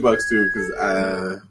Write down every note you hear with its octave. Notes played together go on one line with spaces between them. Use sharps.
G#6
A4